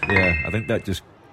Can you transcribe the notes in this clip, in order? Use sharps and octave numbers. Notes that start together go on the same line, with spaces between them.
D#7
A#6
C7
E7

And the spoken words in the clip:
Yeah, I think that just